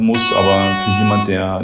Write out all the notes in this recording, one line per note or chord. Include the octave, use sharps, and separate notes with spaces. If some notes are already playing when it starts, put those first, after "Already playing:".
F#4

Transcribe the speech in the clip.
muss. Aber für jemand, der,